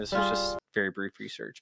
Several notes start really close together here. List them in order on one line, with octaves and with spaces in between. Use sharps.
G3 F4 G#4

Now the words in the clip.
This was just very brief research.